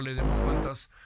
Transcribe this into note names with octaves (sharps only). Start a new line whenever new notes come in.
G#1